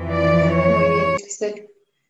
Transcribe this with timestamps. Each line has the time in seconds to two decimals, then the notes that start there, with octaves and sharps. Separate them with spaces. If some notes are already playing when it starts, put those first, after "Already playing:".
Already playing: F2 E3
0.12 D5
0.54 C#5